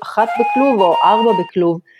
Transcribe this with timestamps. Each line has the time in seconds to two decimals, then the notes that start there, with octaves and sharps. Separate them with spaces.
0.18 G#5
0.26 F5
0.36 G#5
0.78 A#5
0.92 A#5
1.28 A#5